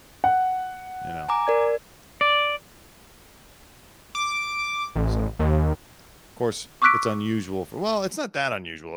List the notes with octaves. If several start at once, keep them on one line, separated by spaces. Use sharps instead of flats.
F#5
G#5 A#5 D6
A#4 D5 G#6
D5
D6
A1
D#2
C#6 D6 E6 F#6 B6 D7